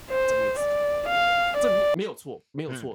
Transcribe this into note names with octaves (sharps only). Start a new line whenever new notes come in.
C5
D5
F5
D5